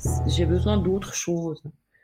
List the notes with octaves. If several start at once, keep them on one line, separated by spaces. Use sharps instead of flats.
E2 B2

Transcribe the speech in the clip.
j'ai besoin d'autres choses.